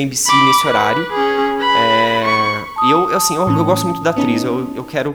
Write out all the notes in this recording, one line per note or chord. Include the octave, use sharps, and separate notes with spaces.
B5 D6
B4
C#4 G#4
B4 B5
C#6
A5 D#6
A2 E3 C#4
B3 C#4 D#4